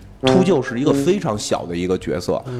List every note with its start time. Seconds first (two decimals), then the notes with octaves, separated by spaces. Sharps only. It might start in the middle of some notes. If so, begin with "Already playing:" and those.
0.24 C3
0.85 C#3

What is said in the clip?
秃鹫是一个非常小的一个角色，